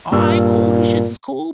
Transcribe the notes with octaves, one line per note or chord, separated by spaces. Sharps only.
G2 A#2 E6